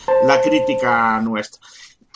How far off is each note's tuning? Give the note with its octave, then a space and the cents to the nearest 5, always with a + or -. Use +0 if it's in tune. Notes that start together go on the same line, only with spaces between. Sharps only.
C5 +5 A5 +10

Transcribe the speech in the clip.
la crítica nuestra.